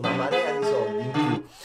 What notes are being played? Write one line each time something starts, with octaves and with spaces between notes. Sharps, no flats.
F2 C3 B4
A#3 G#4 B4
G#3
C#3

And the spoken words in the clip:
una marea di soldi in più